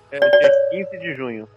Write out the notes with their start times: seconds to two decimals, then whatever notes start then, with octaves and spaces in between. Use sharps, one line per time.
0.22 D5
0.33 D5
0.44 C#5